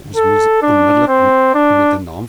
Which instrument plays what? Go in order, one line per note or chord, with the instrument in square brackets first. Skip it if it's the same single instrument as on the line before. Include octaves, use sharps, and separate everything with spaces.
[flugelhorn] A4
D4
C4
D4